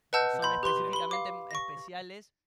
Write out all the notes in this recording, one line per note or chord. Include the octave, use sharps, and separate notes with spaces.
B4 D#5 F#5 A5 E6 G6
B5 C6 G6
G4 B4 C6 G7
B5 G7
F5 D6
C#6 A#6